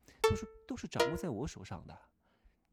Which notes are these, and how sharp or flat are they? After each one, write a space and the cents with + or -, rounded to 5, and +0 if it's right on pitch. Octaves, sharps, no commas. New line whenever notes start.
A4 +10 C#6 +35
F4 -45 A#4 +30 D#5 +0